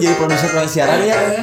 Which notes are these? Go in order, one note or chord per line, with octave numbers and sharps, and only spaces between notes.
D#3 G4 C5 D6
A3 C#4 D#4 F#4
G#4 D#5 F5
B5
G2 C#3 C4
A#2 G3 C#4 F4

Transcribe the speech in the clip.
jadi produser orang siaran ya.